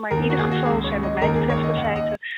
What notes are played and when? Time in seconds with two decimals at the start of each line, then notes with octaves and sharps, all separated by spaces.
0.11 D#2 A#4
0.30 F#4
0.38 D#2 G#4
0.52 F#4
0.65 C#2 G#4
0.84 C#5
0.94 C#2
1.03 D#5
1.22 D#2 A#4
1.36 G#4
1.49 D#2 C#5
1.63 D#5
1.77 D#2 F#5
1.96 D#5